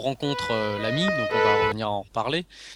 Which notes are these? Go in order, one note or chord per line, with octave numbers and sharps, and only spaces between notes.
B4
D#5
A4 B4